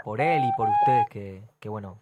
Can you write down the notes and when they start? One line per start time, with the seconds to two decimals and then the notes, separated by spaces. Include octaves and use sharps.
0.19 F#5
0.23 G5
0.60 G5
0.69 G#5